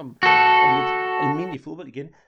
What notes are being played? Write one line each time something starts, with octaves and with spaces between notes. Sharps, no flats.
F#4 A4